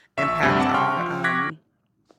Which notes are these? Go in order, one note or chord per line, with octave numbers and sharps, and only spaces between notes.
A#1 E5 C#6 E6
D2 G2 C3
F#5 A5 D6 E6
G5 C6 C#6 F6
F3
C#6 D6 F#6 G#6 A#6 B6